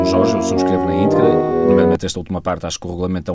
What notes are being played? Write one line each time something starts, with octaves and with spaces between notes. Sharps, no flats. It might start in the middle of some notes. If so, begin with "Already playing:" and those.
Already playing: F#2 E4
A#3
F#2
C#4 F#4
G2
D#3
F4
E2 F#4
E2
B3